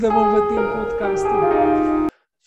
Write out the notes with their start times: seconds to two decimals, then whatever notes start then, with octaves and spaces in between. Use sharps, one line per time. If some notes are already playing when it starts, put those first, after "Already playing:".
0.10 G#4
0.57 A#4
1.03 G4
1.25 G#4
1.34 G4
1.42 F4
1.51 D#4